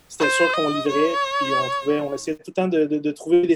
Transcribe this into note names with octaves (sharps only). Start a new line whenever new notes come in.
C5
D#5
C#5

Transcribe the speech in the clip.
sûr qu'on livrait, puis on trouvait, on essayait tout le temps de, de, trouver des